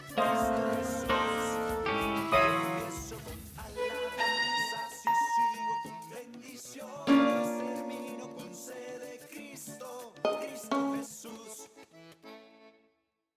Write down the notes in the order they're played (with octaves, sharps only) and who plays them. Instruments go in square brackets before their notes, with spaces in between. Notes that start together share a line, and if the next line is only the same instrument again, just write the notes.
[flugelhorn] A3 [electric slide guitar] A#3 [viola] C4 [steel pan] C5 D#5 F5
[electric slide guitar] A#3 D4 D#4 [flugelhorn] A4 [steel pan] C5
[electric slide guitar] G#2 C#4 G4 [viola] E4
[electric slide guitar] E3 F#3 F4 [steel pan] C#5 E5 D#6
[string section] B4
A#5
[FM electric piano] A#5
[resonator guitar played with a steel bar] A#3 C#4 D4 F4
[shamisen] D#5
C#4